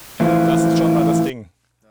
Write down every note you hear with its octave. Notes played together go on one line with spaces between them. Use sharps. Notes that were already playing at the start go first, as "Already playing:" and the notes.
A2 E3 F3 C4 F4